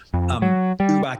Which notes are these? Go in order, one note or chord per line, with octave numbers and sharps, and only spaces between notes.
F2
F#3
G3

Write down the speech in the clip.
um, U Ba